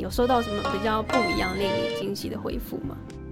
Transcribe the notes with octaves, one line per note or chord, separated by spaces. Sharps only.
D#5
C#4
D#3 F4 C7
A#4 D5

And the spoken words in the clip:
有收到什么比较不一样、令你惊喜的回复吗？